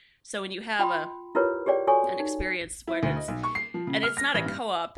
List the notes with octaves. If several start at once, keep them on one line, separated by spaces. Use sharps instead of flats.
F4 G5 B5 C6
E4 F4 G4 A#4 B4 C#5
G4 G#4 C#5 D5 G5
F#4 A4 C#5 G#5 C#6
D#4
E4
D2
D#5
B1
C#6
C7
F3
C#3
F6
A#6
A1
G2